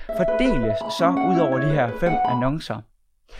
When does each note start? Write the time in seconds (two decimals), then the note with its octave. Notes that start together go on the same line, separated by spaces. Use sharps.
0.09 E5
0.28 B4
0.45 B4
0.63 E5
0.81 B5
0.99 C#4
1.17 F#5
1.35 E4
1.52 C#5
1.70 B4
1.88 B4
2.06 F#5
2.24 B5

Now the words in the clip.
fordeles så ud over de her fem annoncer.